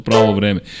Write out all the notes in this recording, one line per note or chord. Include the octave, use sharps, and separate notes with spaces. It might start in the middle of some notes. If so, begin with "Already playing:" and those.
A4 C5 E5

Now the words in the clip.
pravo vreme.